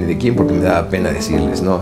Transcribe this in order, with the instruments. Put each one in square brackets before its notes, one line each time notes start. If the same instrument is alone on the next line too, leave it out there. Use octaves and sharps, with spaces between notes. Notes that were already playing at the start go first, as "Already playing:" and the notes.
Already playing: [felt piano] F3 G3
[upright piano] G#1 G2 E3 A3 D4 [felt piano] G3
[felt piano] A3
G#3
A3
[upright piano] B2 G#3 C#4 F#4 [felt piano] A#3